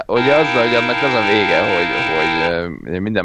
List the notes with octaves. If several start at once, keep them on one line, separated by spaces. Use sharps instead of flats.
D#4 E4 A#4 F5 G5 A5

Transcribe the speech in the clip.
ugye azzal, hogy annak az a vége, hogy, hogy minden